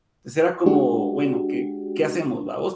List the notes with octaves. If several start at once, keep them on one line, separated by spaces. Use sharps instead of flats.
G#3 D4 F#4 G4